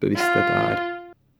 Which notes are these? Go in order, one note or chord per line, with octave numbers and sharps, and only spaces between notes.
F4